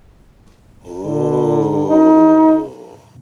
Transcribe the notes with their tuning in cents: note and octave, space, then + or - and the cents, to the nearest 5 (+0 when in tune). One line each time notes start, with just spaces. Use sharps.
D3 +15
D#4 +30